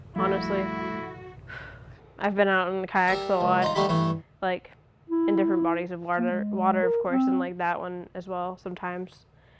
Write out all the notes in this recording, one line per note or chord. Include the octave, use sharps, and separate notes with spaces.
F3 G3 A3 E4 F#4 A4
G3 A#4 E5
C#2
D#4 F4 A#5
D3 G3 A3 D#4 G4 B5
G2 E3 A3
E4
A#3
G#3
A#4
C4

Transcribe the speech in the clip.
honestly. I've been out in the kayaks a lot, like in different bodies of water, water of course, and like that one as well sometimes.